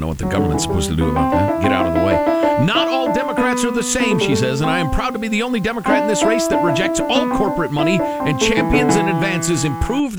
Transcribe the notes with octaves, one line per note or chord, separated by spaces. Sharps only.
F#3
D3
E3
G3
B3
C4
D4
E4
C4
E4
E4
D4
E4
D4
E4
D4
B3
B3
A3
G3
A3
C4
C4
D4
E4
D4
E4
E4
D4
B3
C4
D4
E4
D4
C4
A3
E3
D3
E3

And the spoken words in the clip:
know what the government's supposed to do about that. Get out of the way. Not all Democrats are the same, she says, and I am proud to be the only Democrat in this race that rejects all corporate money and champions and advances improved